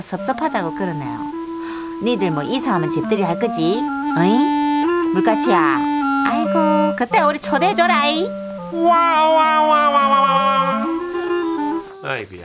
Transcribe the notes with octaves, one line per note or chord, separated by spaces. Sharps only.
G3
C#4
A#3
C#4
D4
D4
D4
D4
E4
E4
E4
D4
C#4
D4
E4
F4
E4
A3
G3
A#3
A#3
D4
C#4
D4
C#4
D4
E4
F4
E4
E4
D4
F4
E4
D4
C#4
A#3
G3
F3
G3
G3
F3
A3
A#3
A3
A#3
G3
F3
G3
A3
D4
C#4
A#3
C#4
A#3
A3
G3
F3
G3
F3
A3
E4
F4
F4
F4
E4
D4
E4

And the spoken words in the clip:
섭섭하다고 그러네요. 니들 뭐 이사하면 집들이 할 거지? 어이? 물가치야. 아이고, 그때 우리 초대해줘라이. 와와와와와와. 아이고야.